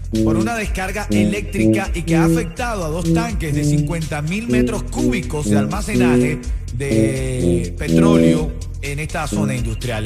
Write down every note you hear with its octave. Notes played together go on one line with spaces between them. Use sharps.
A2
G#2
A2
E3
E3
D3
B2
B2
G#2
B2
A2
F2
E2
G#2